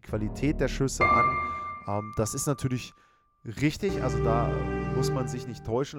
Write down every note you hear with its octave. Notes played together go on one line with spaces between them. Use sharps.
D1
D6 C7
B1 D3 G4